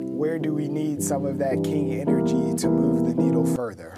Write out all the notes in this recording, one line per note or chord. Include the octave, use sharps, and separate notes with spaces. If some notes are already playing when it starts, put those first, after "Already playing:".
Already playing: C3 G3 C4 E4
C3 G3 C4 E4
G2 E3 G3 D4
G2 E3 G3 D4
E2 E3 G3 A#3 E4
E2 E3 G3 A#3 E4
C3 E3 A#3 E4